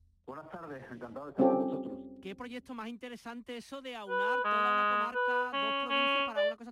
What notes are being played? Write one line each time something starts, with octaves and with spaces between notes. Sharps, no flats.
G3 C4 C#4 F4 G4 A4
B4
G#3
B4
C#4
C#4
D5